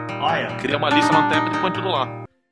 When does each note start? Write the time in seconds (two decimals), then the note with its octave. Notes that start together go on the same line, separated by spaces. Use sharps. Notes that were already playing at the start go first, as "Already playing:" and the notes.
Already playing: A#2 D#4
0.09 G3
0.28 A#2
0.49 G3
0.70 A#2
0.91 G3 D4
1.02 D#4
1.12 G3 D4
1.32 A#2 D#4
1.53 A#2 D#4
1.75 A#2
1.95 G3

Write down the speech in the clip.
Olha, Cria uma lista no Untapped e põe tudo lá.